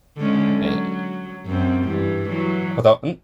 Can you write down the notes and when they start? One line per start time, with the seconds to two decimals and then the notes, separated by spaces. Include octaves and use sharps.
0.17 D3 G#3 C#4
0.53 F#3
1.46 F#2 C4
1.85 G2 E3
2.29 E3 F#3